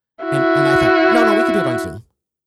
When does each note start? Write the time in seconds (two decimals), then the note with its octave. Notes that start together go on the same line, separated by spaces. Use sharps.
0.25 E4 F#4